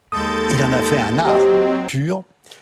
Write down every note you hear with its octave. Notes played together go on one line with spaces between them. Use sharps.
D#2 G#3 A4 D#6 G6 A6
F#3 C4 G4 D#5 A#5